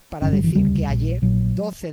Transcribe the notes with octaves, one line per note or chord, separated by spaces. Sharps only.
G1 F#2 D3 C#4
G3
E3
E1 D2 C#3 G3
A#1 A#2
A#1 A#2 F#3